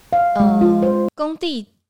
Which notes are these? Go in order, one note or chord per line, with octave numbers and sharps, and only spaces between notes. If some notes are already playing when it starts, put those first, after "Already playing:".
F5
G#3
F4
C5